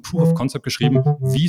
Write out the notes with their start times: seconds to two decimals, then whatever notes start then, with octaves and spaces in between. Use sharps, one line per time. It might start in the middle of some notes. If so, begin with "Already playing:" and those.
0.13 E3
0.83 D3
0.94 C3
1.06 D3
1.19 C3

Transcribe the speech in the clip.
Proof of Concept geschrieben, wie